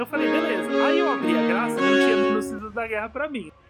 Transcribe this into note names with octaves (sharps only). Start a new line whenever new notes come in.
A#3 D#4 G#4 C#5
C#4 G#4 C#5
D#3 A#3 D#4
C#4 F#4 C#5